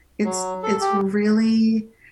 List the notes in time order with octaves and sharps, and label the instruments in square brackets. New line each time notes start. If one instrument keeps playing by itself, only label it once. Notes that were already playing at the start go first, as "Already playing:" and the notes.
[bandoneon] F#3
A4
G4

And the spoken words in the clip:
it's it's really